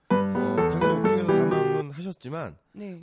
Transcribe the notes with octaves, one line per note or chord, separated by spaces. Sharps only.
G2 B4
G3 B3
E2 A4
E3 A3 B4
G2 A4
E3 G3 B3 G4
B2 G4